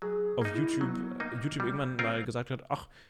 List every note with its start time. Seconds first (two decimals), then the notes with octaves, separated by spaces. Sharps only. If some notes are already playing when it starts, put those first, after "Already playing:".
0.02 F#3 G#4
0.42 A#3 D#4
0.55 E4
0.81 F#3 B3
1.20 A#3 D#4
1.60 G3
1.99 C4 F4 A#4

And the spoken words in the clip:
auf YouTube, YouTube irgendwann mal gesagt hat, ach,